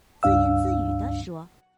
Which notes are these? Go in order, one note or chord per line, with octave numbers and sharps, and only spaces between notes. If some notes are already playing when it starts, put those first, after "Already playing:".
C#2 G2 D4 F5 E6